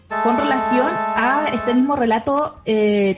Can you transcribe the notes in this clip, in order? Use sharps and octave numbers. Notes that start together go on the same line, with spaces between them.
G#3 A3 A4 A5